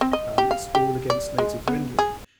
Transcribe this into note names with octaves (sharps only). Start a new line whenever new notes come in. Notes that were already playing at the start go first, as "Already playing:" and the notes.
C4
D#5
G4
F5
G4
D5
G#3
B3
G#4